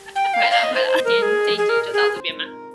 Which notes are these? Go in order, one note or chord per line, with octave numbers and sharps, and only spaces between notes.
G5
F5
F5
D#5
C5
C5
A#4
G#4
G#4
A#4
G#4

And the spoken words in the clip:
会了会了，今天这一集就到这边嘛。